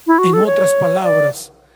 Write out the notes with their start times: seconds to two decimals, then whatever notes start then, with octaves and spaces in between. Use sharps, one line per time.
0.07 E4
0.18 F#4
0.33 A4
0.46 C#5
1.03 D5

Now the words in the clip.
En otras palabras,